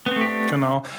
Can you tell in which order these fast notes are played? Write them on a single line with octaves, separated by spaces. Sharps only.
B3 C4 A3 G4 D4